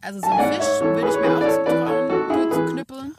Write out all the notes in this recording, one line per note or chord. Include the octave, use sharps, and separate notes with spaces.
A5
G#5
G#2 D5 F#5
C#5 E5
E3 A4 C#5
G#4 B4
C#5
E3 G#4 B4
D5
A4 C#5
E3 B4 D5
A4 C#5
G#1 F#4 A4
E4 G#4
E3 G#4 B4